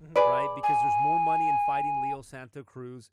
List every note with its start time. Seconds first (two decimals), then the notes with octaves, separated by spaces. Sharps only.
0.16 G#4 B4 D5
0.63 G#5